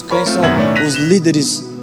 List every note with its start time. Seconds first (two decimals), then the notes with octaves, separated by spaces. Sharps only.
0.11 A#4 C#5 B5
0.26 A3 C4 F4
0.42 F#2 D#3 B3 E5 G#6 F#7
0.56 A2 D#3 A3 C#4 D4
0.75 F#6 A#6 B6 D#7 F7
0.94 E7 G7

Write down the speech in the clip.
Cães são os líderes